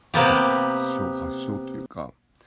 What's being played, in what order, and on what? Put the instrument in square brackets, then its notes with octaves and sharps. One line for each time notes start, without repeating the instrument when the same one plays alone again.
[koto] C3 A#3 B3 G4